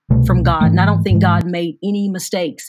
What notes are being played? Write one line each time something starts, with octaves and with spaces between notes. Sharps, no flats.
C2 B2 A3
G#2 E3 A3
G#2 E3 G#3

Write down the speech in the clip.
from God. And I don't think God made any mistakes.